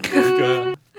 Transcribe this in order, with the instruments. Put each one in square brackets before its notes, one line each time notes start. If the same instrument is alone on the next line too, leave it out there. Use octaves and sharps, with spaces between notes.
[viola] F#4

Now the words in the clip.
有一个，